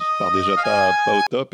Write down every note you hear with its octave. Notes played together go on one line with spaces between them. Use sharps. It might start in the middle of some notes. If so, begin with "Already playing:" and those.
Already playing: D#5
F5
G#5